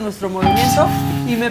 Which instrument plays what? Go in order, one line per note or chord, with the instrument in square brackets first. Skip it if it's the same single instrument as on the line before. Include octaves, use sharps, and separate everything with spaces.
[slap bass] E2 G#2 F#3 [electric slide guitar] C#3 G5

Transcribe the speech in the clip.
nuestro movimiento y me